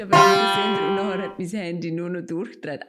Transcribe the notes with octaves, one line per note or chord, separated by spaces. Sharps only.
G3 F4